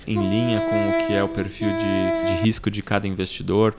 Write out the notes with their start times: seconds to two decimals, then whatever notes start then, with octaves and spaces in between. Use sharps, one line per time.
0.14 F4
0.21 E4
1.60 E4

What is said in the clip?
em linha com o que é o perfil de, de risco de cada investidor.